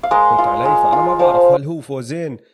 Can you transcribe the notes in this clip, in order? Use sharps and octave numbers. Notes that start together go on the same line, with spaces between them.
F5
G#3 A#4 D#5
F4
G#3
F4
F3 C5 F5